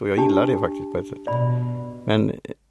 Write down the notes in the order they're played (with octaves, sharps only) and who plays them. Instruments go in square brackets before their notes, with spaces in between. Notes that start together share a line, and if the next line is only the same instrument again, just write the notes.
[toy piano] D4 G4 A5
[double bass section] B2 [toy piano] D5 B5